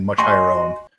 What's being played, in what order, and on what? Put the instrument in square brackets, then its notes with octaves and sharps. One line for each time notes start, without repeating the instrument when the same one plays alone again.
[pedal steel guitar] F#4 D#5 G#5 C6 C#6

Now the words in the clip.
much higher owned.